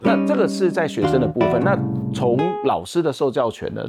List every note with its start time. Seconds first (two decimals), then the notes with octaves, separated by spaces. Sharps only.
0.05 G3 C#4 D#4
1.02 D#2 D4 F#4 F5 C6
1.41 E2 F#4 D5 E5 B5
1.60 C2 A2 C#3
2.39 G#4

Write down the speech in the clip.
那这个是在学生的部分。那从老师的受教权呢？